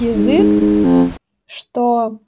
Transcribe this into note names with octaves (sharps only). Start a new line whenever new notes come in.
G#2
G#2
G#2
F2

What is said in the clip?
язык, что